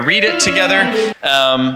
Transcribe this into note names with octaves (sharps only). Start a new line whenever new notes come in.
D5
E4 F4
C#4 E5
G5
A#3 B3
G#3 A4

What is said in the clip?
read it together. Um,